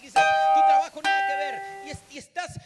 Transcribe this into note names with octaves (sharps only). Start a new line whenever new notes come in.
D#5 G5
G4